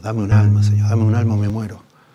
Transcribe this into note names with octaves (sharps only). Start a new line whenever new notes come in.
G#2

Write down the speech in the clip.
dame un alma, Señor, dame un alma o me muero.